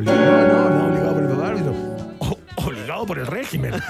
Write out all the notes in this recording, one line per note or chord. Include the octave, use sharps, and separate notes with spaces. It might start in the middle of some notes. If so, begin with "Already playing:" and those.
A2 E3 F#3 C#4 D4 G4